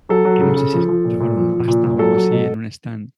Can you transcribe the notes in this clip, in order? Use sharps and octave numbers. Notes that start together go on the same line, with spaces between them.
F#3 A4
F#3
C#3
C#3
F3
F3
A#2
A#2
F3
F3
A#2
A#2
F#3 A4
F#3
B2